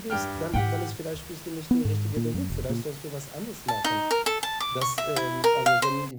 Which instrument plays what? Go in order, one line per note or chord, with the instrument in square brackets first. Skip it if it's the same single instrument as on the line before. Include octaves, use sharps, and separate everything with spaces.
[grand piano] G2 G5 F6
[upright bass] G#2 E4 [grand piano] G4 F#5 G5
[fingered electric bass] B3
G#2
A#2
F#2
F1
A#2
[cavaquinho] A5
D#4
A#4
A4
A5
D6
C#6
E5
E4
A#4
F5
C5